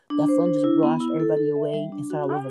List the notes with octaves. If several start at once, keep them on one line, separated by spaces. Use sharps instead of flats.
D4
C5
D4
E4
B3
E4
A4
A4
E5
G3
D4
F#4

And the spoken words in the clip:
that flood just wash everybody away and start all over